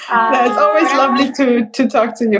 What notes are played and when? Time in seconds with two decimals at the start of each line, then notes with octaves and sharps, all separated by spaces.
0.11 F#4
0.46 G#4
0.81 F#4